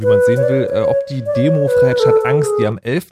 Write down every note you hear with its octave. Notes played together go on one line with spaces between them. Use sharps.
B4
C#5
D5
C#5
C#5
D5
C#5
B4
A4
A4
G#4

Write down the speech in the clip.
wie man es sehen will, äh, ob die Demo Freiheit statt Angst, die am 11.